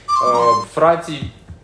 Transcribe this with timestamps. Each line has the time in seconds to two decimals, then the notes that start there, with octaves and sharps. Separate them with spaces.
0.08 D6
0.16 C6
0.22 D6
0.33 A#5
0.39 C6